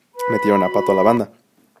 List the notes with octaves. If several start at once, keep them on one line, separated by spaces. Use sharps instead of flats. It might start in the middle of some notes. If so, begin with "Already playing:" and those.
B4 B5
B4
F#4
F#4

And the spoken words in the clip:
metieron a Pato a la banda.